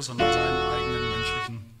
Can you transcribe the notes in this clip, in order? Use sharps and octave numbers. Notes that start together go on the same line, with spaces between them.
E1 D4 F4 F#4 A4